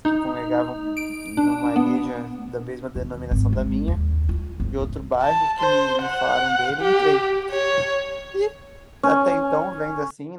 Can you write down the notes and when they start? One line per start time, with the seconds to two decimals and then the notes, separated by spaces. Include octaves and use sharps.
0.05 D#4
0.97 D7
1.37 D4
1.76 B3
2.96 D#2
3.31 G#1
3.53 G#3
3.88 D#2
4.29 F4
4.60 G1
4.81 G#2
5.23 A5
5.59 C5
6.03 F#5
6.80 G4
7.50 C#5
9.03 C#4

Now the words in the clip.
que congregavam numa igreja da mesma denominação da minha, de outro bairro, que me, me falaram dele, e entrei. E até então, vendo assim,